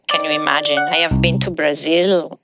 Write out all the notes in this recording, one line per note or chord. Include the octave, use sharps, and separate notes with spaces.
D5
F#5
C2